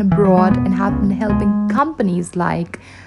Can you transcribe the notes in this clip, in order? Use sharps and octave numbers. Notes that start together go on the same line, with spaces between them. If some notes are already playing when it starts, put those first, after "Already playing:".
E3
F#3
G#3
F#1 E2 B2 B3
C#2 C#3
C#2 B2 G#3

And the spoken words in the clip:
abroad and have been helping companies like